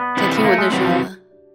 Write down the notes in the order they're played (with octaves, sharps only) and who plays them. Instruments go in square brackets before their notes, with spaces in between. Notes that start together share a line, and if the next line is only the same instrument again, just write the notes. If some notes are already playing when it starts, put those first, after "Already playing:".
Already playing: [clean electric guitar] B3
[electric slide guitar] C4 E4 G4 B4
[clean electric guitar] B3
[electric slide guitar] A3 [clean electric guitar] A#3
[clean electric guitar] G#3
[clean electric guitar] F#3 [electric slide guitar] C4 E4 G4 B4
[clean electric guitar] F3